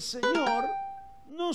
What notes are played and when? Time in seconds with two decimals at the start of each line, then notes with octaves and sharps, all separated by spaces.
0.23 B4
0.35 A#4
0.46 G5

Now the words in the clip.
Señor no